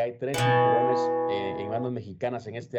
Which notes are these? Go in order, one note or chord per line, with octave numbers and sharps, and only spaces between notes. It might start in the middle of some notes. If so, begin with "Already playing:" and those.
B2 E3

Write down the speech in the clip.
hay tres cinturones eh, en manos mexicanas en este